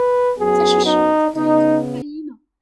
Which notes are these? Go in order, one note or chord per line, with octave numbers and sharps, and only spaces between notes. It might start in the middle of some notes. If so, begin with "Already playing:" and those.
Already playing: B4
F#2 F#3 B3 G#4
D#4
C#3 B3 D#4